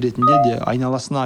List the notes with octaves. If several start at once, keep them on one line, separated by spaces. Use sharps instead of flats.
D#6
D5
F5